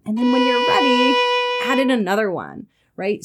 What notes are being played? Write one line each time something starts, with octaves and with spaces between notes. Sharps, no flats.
B4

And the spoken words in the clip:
And then when you're ready, add in another one right?